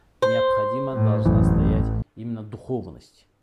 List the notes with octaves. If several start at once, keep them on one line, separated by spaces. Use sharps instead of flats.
C5
A2
E1 A1 F#2 E3